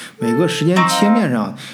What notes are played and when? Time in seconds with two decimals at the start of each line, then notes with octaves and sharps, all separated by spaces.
0.18 A4
0.76 C4 D#4 C5 C#6
0.90 F5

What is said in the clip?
每个时间切面上，